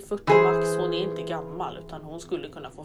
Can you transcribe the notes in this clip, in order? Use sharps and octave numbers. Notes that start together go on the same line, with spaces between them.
E3 G#4 C5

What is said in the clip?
40 max. Hon är inte gammal utan hon skulle kunna få